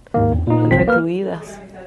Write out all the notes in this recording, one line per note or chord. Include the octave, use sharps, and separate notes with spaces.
D#2 G#2 D#3 A#3
E2
A#2 D#4
G1 C2 F3 C4 B6
A#3 B4 F6